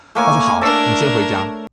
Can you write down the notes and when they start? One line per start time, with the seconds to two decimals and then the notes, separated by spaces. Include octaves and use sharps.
0.15 A3 A#3 C#5 G#5
0.61 D4 A4 A#4